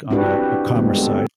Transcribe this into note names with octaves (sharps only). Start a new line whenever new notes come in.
C4 D4 E4 F#4 G4 B4
D3 G3 G#3 B3 C4
A4